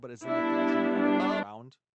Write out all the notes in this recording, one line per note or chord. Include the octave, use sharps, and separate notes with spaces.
G3 B3 D4 E4
D4